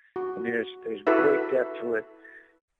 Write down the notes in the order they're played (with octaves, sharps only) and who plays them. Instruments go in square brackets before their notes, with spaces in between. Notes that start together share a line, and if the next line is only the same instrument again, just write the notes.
[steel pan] F#4
E4 F#4 A4 B4 E5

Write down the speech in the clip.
I mean, there's there's great depth to it.